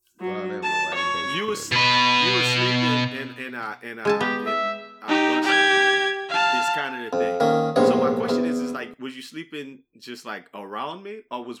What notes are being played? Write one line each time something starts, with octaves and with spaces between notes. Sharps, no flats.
F#3
A5
C#5
B2 B4
G#3 G#5 A5
B3 G4
E5
D#4 G4
G4 G#6
F5 A5
F2
D#3 A#3 C#4
A#1 E2 G#2 C3 C#5
E2